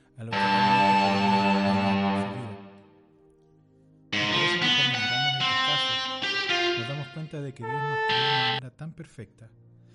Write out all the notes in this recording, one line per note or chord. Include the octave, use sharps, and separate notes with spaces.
G2 A5
G#2
F3
B3
F#5
C4
G4
F4
A4
G#3 G5